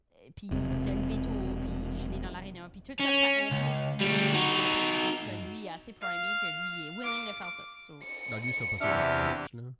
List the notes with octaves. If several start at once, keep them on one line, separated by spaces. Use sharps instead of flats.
E1 C3
C#4
C#2
D2 G3
D#4 F#4
F5
D6
C#7
E2 C3 D4 G4 E5 F6